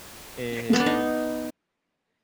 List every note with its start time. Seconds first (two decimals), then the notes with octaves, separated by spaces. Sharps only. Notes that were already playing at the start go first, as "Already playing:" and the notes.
0.73 B3
0.80 D4
0.86 D#4